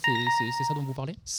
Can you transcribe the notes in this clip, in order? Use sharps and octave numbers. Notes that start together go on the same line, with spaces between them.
A#5
A#6
A#5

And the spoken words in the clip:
C'est ça dont vous parlez?